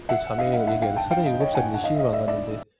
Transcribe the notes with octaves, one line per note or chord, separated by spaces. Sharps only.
E5 F#5
D#5 F5
D#5 F5
E5 F#5
F5 G5
G5 A5
F5 G5
D#5 F5
C#5 D#5
F#5 G#5
F#5
D#5 F5
E5
D#5 F5
D5 E5
D5 E5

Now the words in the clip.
그 자매 얘기하는데 37살인데 시집을 안 갔는데